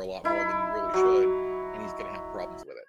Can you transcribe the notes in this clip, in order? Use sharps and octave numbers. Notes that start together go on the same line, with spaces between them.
D#4 E4 B5
F#3